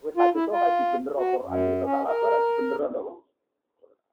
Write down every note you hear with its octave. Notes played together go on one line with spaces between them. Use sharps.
F4
E4
F4
F#4
F#2
C#4
A#4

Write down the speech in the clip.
Wis hadis soha di bener Quran. Kita salah bar di bener apa?